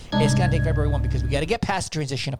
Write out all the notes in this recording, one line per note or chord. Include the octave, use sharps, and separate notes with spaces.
C2 G#2 D4 D#4 G#6